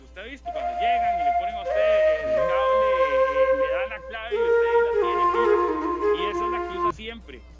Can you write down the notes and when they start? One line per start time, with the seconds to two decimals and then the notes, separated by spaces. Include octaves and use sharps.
0.46 F5
0.54 D#5
0.60 F5
1.65 C5
1.71 D#5
2.28 D#5
2.37 C5
4.31 G#4
4.36 A#4
4.93 G#4
5.02 F4
5.34 A#4
5.45 G#4
5.57 F4
5.68 D#4
5.80 D#4
5.84 F4
6.01 G#4
6.17 F4
6.34 F4